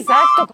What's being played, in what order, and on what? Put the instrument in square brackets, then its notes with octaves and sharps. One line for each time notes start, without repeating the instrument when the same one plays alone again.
[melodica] D6
C6
E6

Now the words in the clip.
Exacto.